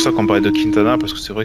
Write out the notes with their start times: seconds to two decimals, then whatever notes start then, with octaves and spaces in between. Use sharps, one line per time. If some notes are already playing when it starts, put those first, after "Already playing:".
Already playing: E4
0.37 D#4